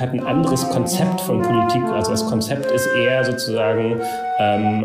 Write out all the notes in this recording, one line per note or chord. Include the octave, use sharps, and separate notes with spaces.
C4
F3
F#3
F4
A3
C5
A#4
F#5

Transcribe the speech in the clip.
hat ein anderes Konzept von Politik. Also das Konzept ist eher sozusagen ähm,